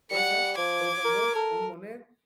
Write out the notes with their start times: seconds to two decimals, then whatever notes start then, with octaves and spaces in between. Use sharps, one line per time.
0.11 G3 F#5 C#7
0.57 F3 D6 G#6
1.04 A#4
1.35 A4 A#4